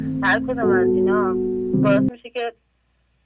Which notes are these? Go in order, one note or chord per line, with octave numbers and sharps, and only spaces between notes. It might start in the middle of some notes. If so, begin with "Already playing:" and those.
Already playing: G2 D#3 A3 C4
A2 G3 B3 F#4 A4
C3 D#3 G3 C4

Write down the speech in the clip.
هر کدوم از اینا باعث میشه که